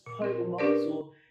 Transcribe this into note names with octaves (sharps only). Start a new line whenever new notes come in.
A#2
C4 A#4
C#4 D4 G4 A#4 B4 D5